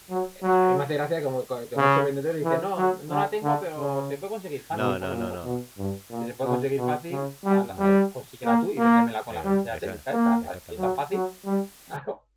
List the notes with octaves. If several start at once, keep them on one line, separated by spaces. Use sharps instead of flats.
F#3
F#3
C#3
E3
F#3
D3
D3
C#3
B2
A#2
B2
G2
A#2
B2
B2
C#3
G3
G3
A#3
A#3
G3
A#3
F#3
F#3
G3